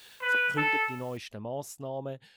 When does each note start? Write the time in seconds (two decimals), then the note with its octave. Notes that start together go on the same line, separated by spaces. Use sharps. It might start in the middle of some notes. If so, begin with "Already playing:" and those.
0.22 B4
0.57 A4